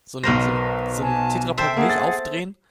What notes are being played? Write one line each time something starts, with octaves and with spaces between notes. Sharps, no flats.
B1 B2 A#4 C5 A#6
G#5 A5
A4 C5 E5 G5
A#3 G#4 F#5
A6